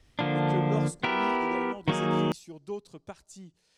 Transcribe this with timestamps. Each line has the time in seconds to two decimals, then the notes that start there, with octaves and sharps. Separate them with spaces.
0.19 D3 F3 A#3 D4
1.03 B3 E4 G4 A#4
1.88 D#3 F#3 A#3 D#4 G#4